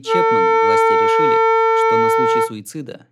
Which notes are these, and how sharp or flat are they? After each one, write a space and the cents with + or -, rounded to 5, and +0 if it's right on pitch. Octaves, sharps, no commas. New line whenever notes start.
A4 +40